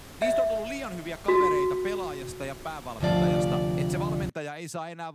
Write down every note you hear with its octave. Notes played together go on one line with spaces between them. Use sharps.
E5
F#4
D2 C3 F3 D5